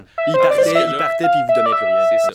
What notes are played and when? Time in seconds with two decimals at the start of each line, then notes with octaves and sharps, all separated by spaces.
0.18 E5
0.34 C5
0.51 D5
0.58 C5
0.63 D5
0.75 E5
0.87 E5
0.99 E5
1.24 F5
1.49 E5
1.66 D5
1.72 E5